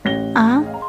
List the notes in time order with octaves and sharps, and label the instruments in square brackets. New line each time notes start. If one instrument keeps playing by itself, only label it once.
[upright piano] A1 A#6 G7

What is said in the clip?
啊，